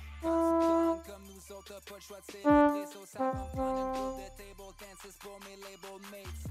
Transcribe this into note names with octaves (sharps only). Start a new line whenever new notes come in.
E4
D4
C4
C4